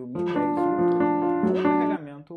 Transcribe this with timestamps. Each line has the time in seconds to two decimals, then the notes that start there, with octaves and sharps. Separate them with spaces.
0.15 F3
0.36 D4
0.57 F4
0.78 F3
1.00 D4
1.22 F4
1.43 F#3
1.65 D4